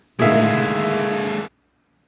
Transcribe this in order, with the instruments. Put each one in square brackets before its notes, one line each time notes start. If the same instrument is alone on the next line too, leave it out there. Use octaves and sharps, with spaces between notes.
[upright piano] A2 D3 D#3 [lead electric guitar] G#3 A#3 [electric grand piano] G#4 E5 F5